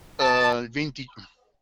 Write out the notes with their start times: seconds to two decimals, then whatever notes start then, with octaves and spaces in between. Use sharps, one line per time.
0.21 A5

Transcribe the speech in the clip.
eh, il 20